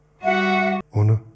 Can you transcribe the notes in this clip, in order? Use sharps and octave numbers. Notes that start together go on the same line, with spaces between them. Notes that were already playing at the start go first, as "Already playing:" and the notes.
G3 F#4 E5 F#5